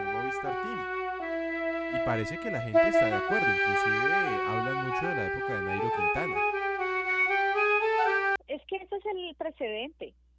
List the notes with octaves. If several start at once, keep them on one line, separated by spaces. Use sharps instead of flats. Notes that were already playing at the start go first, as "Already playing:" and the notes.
Already playing: G4 G5
F#4 F#5
E4 E5
E4 E5
E4 E5
F#4 F#5
G4 G5
F#4 F#5
G#5
G4 G5
G#5
A4 A5
G5
G#4 G#5
F#4 F#5
G#4 G#5
G4 G5
G5
F#4 F#5
F#4 F#5
G4 G5
G#4 G#5
A4 A5
F#5
G4 G5